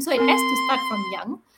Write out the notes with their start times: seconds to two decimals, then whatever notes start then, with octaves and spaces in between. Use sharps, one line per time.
0.17 C4 A#4 C6